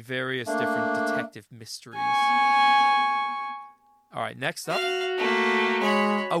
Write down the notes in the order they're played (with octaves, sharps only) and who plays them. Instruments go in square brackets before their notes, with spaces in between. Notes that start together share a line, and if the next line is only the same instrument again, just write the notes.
[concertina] A3 A#3 D4
[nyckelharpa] G#5 C#6
[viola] F#4 [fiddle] F5
[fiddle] A3 A#3
[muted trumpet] G#3 [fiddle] C#5 B5